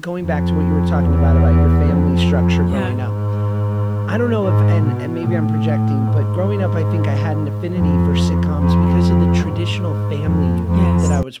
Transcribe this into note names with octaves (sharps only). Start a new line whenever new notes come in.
F2
E2
F2
G#2
G#2
B2
A2
G#2
F2
F2
G#2
F2
F2